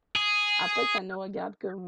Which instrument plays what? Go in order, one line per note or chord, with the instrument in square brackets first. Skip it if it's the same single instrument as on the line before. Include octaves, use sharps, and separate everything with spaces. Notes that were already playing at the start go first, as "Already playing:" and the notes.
[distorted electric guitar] G#4